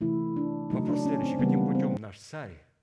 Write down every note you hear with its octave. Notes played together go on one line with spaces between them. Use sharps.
C3 E3 A3 E4
D4
C#3 F#3 A3 D#4
D4
C#4
C4
C#3 E3 G3 A#3 B3
C4